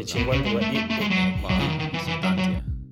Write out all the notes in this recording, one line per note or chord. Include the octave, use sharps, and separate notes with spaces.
B2
C#3
G#3
A3
A3
A3
G#3
F#3
F#3
C#3
D#3
D#3
E3
E3
F#3
F#3